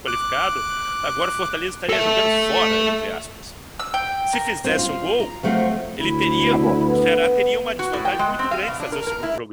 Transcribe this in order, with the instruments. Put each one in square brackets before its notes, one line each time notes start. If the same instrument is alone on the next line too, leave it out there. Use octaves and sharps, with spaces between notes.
[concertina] D6 F#6
[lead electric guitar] A4 E5
[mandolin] E6
G5
A#4
[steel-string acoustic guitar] C4 F4
F4
A#5
F3 F#3 A3 C4 F4
[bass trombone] D2 [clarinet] E4
[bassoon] B3
[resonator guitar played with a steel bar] F#4
A2
G5
G#3
C4
F5
B2
D4
A#4
A#4
E4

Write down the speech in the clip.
qualificado, agora o Fortaleza estaria jogando fora, entre aspas. Se fizesse um gol, ele teria, tá o Ceará teria uma desvantagem muito grande de fazer o segundo jogo